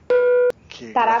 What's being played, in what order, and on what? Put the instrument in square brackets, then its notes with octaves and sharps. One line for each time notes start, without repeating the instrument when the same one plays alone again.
[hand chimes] B4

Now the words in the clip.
Qué Estará cosa.